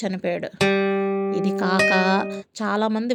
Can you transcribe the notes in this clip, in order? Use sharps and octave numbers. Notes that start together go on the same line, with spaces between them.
G3
D#5